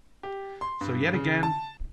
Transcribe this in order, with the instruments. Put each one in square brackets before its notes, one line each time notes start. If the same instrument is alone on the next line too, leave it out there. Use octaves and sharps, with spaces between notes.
[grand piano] G4
C6
G2
C#3
A5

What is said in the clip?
So yet again,